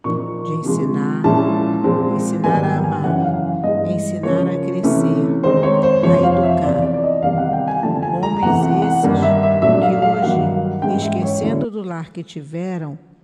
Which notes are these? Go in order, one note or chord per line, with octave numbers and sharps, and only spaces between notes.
A#2 F3 A#3 D#4 C#6
C3 F3 G#3
A#2 F3 G#3 C#4 E4 A5
A#2 F3 G#3 C4
G#2 D#3 G3 B3 G#5
G5
G#5
F#2 C#3 E3 F#5
F5
G2 E3 G#3 D#5
C#3 F3 A#3 C#5
C3 E3 A3 C#4 E4
D#3 G#3 C4 D#4 C5
C#5
C5
F2 C3 F3 C#5
F5
E5
E2 C3 E3 D5
D5
D5
D#5
E2 C3 D#3 G3 F5
F#5
G5
G#5
D3 F3 A3 A5
G#5
A#5
E2 C3 E3 A3 F#5
F#5
F#5
G2 D#3 G3 A#3
E5
E5
A#2 F#3 A3 D4 E5
F5
F5
G2 D#3 F#3 A#3 F#5
G#2 E3 G#3 C#4 E4 G5
E5
C#5
D3 F#3 A3 C#4 E4